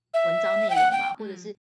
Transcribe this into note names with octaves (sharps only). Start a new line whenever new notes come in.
E5
G5
F#5
G5